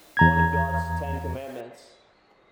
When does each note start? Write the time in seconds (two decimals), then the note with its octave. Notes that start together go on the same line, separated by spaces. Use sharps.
0.17 E2 A#5 G#6